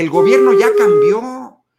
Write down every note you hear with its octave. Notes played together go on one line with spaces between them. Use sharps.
G4
A4
G#4